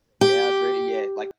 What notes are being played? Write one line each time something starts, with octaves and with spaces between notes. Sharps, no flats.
G4